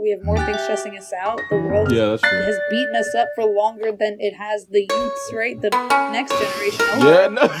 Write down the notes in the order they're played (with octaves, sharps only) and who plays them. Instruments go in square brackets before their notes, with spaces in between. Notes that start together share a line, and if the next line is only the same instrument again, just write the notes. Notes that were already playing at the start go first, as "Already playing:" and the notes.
[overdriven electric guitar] G4 [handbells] G#5 F#6 A6
[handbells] E5
[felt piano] C#6
A#6
E3
F#1
F6
[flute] D5 [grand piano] F#6 A6 C7
[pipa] C#5
B3
C#4
C#5
A#4
C#4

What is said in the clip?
We have more things stressing us out. The world yeah, that's true. has beaten us up for longer than it has the youths, right? The next generation over. Yeah, no.